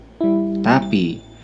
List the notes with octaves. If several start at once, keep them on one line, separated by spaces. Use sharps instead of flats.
G3 E4